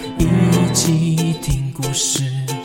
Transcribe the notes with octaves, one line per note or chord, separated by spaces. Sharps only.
E2 B2 G3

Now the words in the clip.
一起听故事。